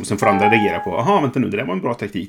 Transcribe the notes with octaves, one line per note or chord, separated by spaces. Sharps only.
G5
A4
G#5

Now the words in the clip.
Och sen får andra reagera på, jaha, vänta nu, det där var en bra taktik.